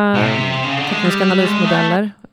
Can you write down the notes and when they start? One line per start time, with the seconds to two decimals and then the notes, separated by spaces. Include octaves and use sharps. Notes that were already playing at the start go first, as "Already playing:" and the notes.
0.14 B2
0.23 C3
0.64 C#3
0.77 D3
0.90 G#3
1.04 G3
1.45 G#3
1.65 A3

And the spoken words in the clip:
mm, tekniska analysmodeller,